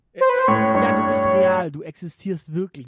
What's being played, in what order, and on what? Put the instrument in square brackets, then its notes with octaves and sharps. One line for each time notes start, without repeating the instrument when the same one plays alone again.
[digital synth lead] C5
B4
C5
[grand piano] A2 [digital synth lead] C#5
[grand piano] G2 [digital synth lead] C#5